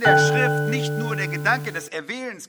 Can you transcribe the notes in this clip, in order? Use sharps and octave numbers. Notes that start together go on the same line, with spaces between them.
D3 G5 F#6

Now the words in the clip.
der Schrift nicht nur der Gedanke des Erwählens